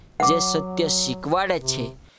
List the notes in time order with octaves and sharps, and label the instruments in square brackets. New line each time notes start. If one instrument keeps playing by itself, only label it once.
[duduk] F#3 [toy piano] F#5 D6
[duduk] C3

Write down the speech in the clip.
જે સત્ય શીખવાડે છે,